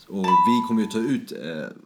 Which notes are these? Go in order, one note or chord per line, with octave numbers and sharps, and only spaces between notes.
A5 B5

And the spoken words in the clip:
Och vi kommer ju ta ut eh,